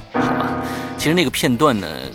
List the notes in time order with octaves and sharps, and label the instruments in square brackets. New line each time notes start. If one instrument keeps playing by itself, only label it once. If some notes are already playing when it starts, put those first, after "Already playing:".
[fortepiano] F2 B2 D#3 B3